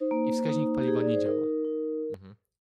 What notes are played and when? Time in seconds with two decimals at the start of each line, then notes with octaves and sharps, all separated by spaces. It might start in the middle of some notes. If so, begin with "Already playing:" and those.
Already playing: D#4 C5
0.11 A#3
0.49 D#4
0.81 G4
0.88 D#4 G#4
1.01 D5
1.13 C5
1.26 D#4 A#4
1.65 D#4